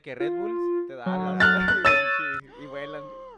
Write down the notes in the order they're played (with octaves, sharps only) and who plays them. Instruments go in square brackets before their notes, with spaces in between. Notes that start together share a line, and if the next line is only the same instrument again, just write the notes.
[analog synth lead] F4
F#3
[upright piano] F6 F#6 A6
F#6
[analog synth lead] C#5 [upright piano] E6 A6 D#7